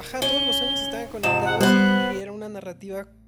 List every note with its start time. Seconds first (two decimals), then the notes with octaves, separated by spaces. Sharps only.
0.22 C#4 G7
1.23 F2 G#2 C3 E7
1.45 F#5
1.61 G3 B3 C5 F#5 F#6